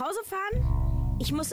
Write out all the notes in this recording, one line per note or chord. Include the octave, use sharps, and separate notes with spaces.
D1 C2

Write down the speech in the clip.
Hause fahren. Ich muss